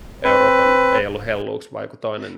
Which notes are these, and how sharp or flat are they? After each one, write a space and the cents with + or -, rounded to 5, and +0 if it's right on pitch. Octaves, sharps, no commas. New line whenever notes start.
C4 +15 B4 +15